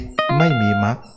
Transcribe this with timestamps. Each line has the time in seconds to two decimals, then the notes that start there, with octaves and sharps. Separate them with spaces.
0.19 D#5
0.29 F4
0.40 F5
0.50 F5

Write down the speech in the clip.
ไม่มีมรรค